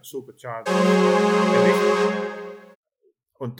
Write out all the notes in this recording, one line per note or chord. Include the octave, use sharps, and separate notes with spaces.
F#3 G#3 G#4 C5 C#5